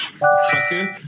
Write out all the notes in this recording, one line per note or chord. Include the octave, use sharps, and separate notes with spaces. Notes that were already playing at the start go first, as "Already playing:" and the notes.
D5 F#5 G5 D6 F#6
E6 F#6 A#6 B6 D7